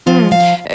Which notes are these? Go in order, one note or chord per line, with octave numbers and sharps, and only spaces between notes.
F3 F4
F3 F5